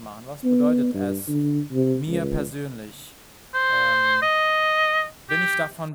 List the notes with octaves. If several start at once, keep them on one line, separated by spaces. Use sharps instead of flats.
B3
G2
D3
C3
C#2
C5
D#5
G4